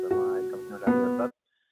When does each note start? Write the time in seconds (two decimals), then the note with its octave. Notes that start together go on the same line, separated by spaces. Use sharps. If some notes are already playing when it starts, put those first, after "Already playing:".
Already playing: F#4
0.11 F#4
0.87 B3